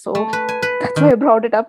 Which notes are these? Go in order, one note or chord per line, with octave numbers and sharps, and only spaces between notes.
A3
B4
G#5
B4
D#3